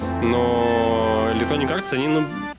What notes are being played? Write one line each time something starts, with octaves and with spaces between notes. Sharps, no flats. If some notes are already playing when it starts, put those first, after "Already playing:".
Already playing: F2 E3 A3 C4
A4 A5
G4 G5
G4 G5
F4 F5
D4 D5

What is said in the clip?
Но Electronic Arts, они ну,